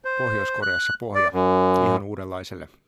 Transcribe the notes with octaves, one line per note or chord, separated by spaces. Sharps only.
C5
F#6
D5
F#2